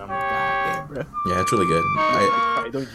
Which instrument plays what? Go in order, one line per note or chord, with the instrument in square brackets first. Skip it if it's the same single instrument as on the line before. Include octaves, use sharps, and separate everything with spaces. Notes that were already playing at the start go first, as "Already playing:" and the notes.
[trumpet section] G4 C#5
D6
[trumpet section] D#4 [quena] C#6
[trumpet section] A#3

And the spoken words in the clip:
I'm like god damn bro. Yeah, it's really good. You I cry don't